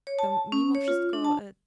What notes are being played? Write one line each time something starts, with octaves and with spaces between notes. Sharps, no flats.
C#5
A5
C#4
C#5
F4
D4
A5